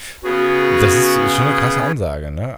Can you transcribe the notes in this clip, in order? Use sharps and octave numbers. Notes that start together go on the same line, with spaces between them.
C#3 B3 F#4 G#4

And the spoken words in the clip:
Das ist schon eine krasse Ansage, ne?